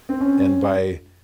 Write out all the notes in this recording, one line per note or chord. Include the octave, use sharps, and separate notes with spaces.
C4
C#4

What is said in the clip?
And by,